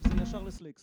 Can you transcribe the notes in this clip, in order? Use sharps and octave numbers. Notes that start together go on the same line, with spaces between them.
A#3
G3
A#3